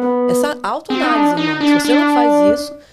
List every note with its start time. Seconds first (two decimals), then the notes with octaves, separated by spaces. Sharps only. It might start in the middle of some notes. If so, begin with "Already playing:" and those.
Already playing: B3
0.90 C4
1.04 D#4
1.15 D4
1.37 D#4
1.61 D4
1.85 D4